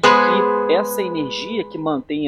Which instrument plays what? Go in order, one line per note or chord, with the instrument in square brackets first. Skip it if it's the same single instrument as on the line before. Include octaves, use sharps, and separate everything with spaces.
[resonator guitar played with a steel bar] G#3 B3 G#4 B4 C5